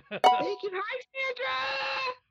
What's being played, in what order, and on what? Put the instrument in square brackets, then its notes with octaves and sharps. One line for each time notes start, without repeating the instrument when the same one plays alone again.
[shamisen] F#5 B5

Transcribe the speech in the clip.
Thank you. Hi, Sandra.